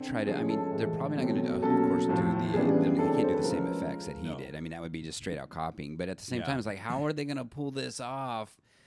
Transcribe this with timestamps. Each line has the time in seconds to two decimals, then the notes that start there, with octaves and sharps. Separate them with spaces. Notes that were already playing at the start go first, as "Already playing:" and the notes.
Already playing: D3 C4
0.26 F3 G#3 C#4 G#4
0.49 A4
0.71 A2 E3 G#3
1.18 B2 F#3 A3 C4
1.62 B2 F#3 A#3 C#4 A4
2.08 A2 F3 A3
2.52 C#3 E3 G3 B3 D4 G#4
2.99 D3 F#3 A3 C4 A4
3.23 C5
3.34 B4
3.44 F3 G#3 C#4 A#4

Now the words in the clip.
try to? I mean, they're probably not going to, of course, do the. They can't do the same effects that he No. did. I mean, that would be just straight out copying. But at the same Yeah. time, it's like, how are they going to pull this off?